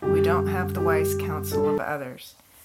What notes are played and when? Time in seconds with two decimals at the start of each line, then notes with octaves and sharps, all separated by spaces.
0.02 F#2 D3 G3 G4
0.77 G4
1.52 A2 G3 D4 A4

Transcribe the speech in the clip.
We don't have the wise counsel of others.